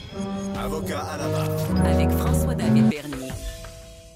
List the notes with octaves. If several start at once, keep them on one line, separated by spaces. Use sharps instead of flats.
G3
F#2
G#1 D#3
E2 D#3 F#3
D#2
A2 C3 F#3 A3